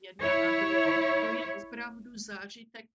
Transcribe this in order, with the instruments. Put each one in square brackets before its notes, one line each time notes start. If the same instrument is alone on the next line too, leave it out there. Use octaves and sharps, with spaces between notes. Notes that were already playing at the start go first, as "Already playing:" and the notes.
[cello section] E4 C#5